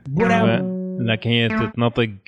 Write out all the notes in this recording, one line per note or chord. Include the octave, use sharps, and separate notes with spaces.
F#3
A3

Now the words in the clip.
بورام. لكن هي تتنطق